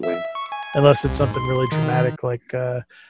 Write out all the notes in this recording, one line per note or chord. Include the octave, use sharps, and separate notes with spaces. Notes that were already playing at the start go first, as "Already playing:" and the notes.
E5
C#6
G#5
C2
G#2
C6
D#3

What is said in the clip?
absolutely. unless it's something really dramatic like uh,